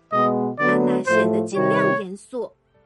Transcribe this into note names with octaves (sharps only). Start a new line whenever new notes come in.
B2 G#3 B3 D#5
D3 F#3 B3 D5
A2 F3 A3 C5
C3 D#3 G3 C#5